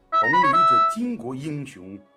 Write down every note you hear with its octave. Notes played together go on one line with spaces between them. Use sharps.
E5
A#5
B5
C#5
E5